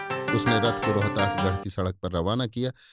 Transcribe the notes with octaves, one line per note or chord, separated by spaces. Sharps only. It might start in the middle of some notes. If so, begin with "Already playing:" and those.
Already playing: G3 G4
C3 A4
D4
A#3 G4
G3
C3 A4
D4
A#3 A#4
G3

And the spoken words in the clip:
उसने रथ को रोहतासगढ़ की सड़क पर रवाना किया